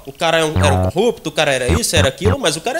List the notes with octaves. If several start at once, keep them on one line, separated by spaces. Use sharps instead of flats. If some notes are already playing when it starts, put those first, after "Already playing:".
F#2
E2
F#2
F#2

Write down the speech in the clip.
O cara é era um corrupto, o cara era isso, era aquilo, mas o cara